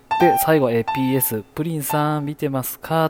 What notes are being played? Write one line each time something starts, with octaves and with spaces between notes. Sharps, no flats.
A5
G5
A5
A5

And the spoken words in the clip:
で、最後、え PS、プリンさん見てますか？